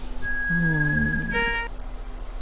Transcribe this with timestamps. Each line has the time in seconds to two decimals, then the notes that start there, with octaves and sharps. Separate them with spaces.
0.23 G#6
1.32 A#4